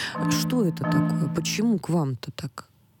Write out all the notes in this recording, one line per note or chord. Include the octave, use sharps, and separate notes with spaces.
E3 A3 D4
E3 A3 D4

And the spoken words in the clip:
Что это такое? Почему к вам-то так?